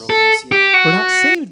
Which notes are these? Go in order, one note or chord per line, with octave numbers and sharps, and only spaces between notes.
A4
G4
F#4